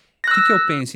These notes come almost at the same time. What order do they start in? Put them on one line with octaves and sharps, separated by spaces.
A#6 F#6 E6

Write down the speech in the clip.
que, que eu penso?